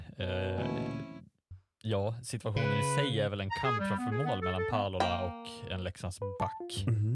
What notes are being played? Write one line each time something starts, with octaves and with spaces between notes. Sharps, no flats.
B2
D2 A#2 E3 A3 C4 C#4 E4
C#3 B4
A#5
G#4
G3
B3
G#4
B3
A4
A4
B3
A#3 G5
B4
A5
F4
G2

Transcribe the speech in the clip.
eh, ja, situationen i sig är väl en kamp framför mål mellan Palola och en Leksands back